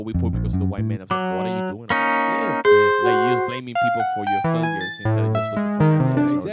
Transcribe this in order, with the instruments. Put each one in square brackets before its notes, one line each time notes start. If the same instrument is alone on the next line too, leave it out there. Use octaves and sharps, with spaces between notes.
[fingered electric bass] F2
A#1
F#2
A2
[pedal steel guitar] F#3 [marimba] D6
[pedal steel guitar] A#3 C#4 D#4
[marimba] G#4 [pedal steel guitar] C5
[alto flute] F#4
[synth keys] F5
F#5
G5
E3
G#5
A6
A2
E5
G#3
D#3
C3
D4